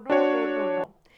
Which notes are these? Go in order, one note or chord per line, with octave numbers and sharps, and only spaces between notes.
D4 F#4 C#5